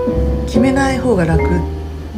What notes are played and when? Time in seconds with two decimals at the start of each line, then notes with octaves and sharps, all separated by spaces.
0.07 A2 D#3 G#3
0.54 C2 F2 B2 C4 F#4 C#5
1.39 C4 D4 A#5 C7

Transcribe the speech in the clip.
決めない方が楽